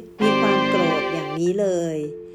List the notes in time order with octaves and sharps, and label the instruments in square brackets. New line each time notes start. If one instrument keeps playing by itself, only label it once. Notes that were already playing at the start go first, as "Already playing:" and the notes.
[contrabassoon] G#1 [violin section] G4 D5 [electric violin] C5